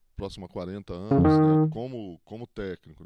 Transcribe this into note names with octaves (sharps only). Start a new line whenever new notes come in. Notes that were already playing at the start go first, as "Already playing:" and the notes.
C#3
F2
D#3